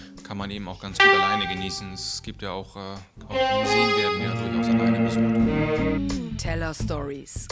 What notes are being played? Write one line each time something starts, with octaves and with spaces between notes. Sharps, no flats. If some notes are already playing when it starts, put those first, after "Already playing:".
G4
C4
G#4
A#2
D#3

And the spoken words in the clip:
kann man eben auch ganz gut alleine genießen. Es gibt ja auch, äh, auch Museen werden ja durchaus alleine besucht. Teller Stories.